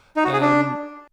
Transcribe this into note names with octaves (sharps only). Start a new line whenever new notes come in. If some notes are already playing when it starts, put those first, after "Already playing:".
D#4
F#4
G#4
D4